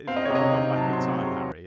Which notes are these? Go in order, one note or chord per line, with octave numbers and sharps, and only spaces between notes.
C4 F5
D#5
C#5
C3 D#5
D#4
F#3 A5
C6
C4
C#6
C3
C6